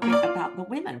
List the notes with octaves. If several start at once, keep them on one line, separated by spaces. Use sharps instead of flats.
A#3
D5
F4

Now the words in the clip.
bit about the women,